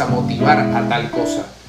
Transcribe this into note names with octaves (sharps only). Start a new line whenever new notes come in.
G2 A#2 C#3
B2 G#3 E4
D2
D4 E4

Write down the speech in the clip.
a motivar a tal cosa.